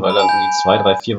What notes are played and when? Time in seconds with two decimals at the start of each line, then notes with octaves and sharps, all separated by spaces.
0.10 B5
0.19 G#5
0.29 G6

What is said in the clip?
weil dann irgendwie zwei, drei, vier